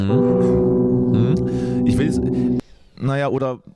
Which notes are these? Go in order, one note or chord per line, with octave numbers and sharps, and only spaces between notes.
B2 G4 B4
F#3
C2
B3
B2
F#3
C2
B3
B2
F#3
C2
B3